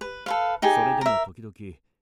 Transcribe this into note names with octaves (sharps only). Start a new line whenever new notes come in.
B4
A4 B4 F5
D#4 G4 G#4 G#5
A#4 E5